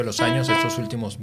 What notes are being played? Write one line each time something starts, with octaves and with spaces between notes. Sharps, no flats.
E4
E4